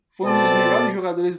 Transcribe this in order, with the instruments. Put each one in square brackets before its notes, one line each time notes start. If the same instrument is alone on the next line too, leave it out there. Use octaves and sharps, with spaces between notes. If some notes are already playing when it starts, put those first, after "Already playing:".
[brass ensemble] B2 C4 A4 C5 D5 A5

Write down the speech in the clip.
foi um dos melhores jogadores